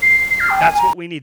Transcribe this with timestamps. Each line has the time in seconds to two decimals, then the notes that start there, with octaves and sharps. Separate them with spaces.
0.02 C7
0.30 C7
0.40 F6
0.49 G5
0.58 G#5
0.69 G#5
0.77 A#5